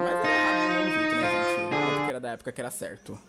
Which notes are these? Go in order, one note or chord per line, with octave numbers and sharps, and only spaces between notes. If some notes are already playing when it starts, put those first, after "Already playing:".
Already playing: F3
D#4
F3 F4
D3 G#4